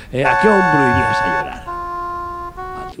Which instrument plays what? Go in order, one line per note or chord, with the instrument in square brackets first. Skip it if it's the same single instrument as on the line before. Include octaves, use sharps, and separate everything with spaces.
[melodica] C#5 F#5 A5
F4
F#4